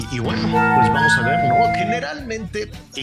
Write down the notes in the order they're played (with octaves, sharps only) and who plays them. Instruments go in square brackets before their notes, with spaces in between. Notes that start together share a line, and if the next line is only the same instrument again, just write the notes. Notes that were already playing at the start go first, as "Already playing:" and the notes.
[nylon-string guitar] A2 E3
[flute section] A#4 F#5 A5
A#5 F#6 G#6
F5